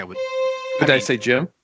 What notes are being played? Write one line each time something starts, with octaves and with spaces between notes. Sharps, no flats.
C5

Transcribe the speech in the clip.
I would. Did I, mean, say Jim?